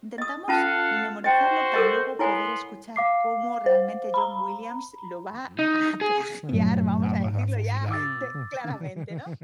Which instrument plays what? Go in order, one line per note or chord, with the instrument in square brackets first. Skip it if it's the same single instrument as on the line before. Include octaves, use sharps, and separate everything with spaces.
[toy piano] D#5 D#6
[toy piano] C#4 F4 A5 [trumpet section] A4 F5 F#5
[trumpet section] F#4 C5 [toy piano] D#5 G5
[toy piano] A4 A#4 D#5
[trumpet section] B3 C6 [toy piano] E4 C#5 G#5
[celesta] F5 D6 C7
[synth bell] C5
A#5 B5
[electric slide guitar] D#4
G#4
[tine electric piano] G2 A#2 F#3 A3
G#2
D6 E6 A6